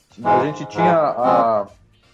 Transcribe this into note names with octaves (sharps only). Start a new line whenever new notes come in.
G#2 E3 G#3
G#2 E3 G#3
C#3 F3 G#3 C4